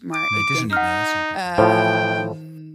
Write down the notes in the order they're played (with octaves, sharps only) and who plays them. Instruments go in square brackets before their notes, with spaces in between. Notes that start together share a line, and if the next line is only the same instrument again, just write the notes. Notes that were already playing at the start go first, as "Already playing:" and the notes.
[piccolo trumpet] D6
[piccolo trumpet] D#4 [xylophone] F#5 F6
[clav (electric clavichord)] A2 F3 [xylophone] C5 [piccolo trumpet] G5